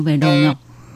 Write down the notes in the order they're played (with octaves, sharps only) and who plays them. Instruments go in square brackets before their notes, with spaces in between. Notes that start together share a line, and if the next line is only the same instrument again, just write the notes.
[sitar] F3